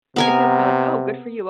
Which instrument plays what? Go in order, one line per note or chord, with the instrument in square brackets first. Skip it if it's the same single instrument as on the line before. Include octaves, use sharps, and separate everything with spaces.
[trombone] C3 [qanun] B3 A#4 G#5